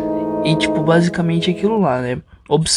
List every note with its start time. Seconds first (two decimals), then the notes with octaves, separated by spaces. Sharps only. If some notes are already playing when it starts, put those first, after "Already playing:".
Already playing: G#2 E3 A3 D#4
1.03 G#2 E3 G#3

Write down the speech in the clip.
E, tipo, basicamente aquilo lá, né?